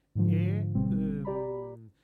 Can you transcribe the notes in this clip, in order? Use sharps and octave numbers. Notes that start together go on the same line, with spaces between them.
G#2 D3 F3
G#1 B2 G3 C4
G4 D5 A#5 B5